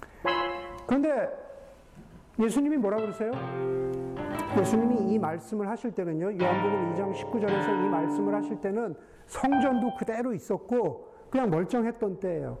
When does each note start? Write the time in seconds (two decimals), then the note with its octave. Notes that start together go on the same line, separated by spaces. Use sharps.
0.24 F4 C#5 G#5 B5 C6 E6
2.98 E5
3.33 C3 F3
4.17 F#2 D4
4.30 G2 D#4 E4
4.48 E2 A2 C#4
6.39 G#2 C#3 G3 C4 A4 A#4
7.48 D3 G3 A#3 B3 A4
9.52 G5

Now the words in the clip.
그런데 예수님이 뭐라 그러세요? 예수님이 이 말씀을 하실 때는요, 요한복음 2장 19절에서 이 말씀을 하실 때는 성전도 그대로 있었고, 그냥 멀쩡했던 때예요.